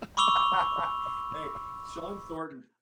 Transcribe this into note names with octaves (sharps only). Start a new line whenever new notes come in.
B5 C#6 D6 E6 F7 G7